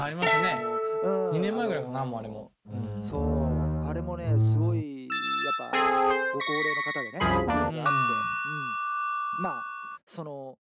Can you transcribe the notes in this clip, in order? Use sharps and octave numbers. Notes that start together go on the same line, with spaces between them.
A4 E5
G#2
D#2
A2
E6 A6
C4 G#4 A4
C5
C#6 A#6 B6
C2 F#2 F3 G#4 B5
E2 A#3 D4
C#6 D6 F#6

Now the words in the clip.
あありましたね。うん。2年前ぐらいかな、あのーもうあれも。うん。そう。あれもね、すごい、やっぱ、ご高齢の方でね、っていうのがあって、ううんん。まあ、その、